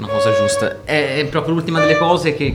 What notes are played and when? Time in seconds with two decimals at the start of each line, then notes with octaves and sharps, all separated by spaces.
0.08 C#5
1.78 D5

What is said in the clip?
una cosa giusta, è, è proprio l'ultima delle cose che,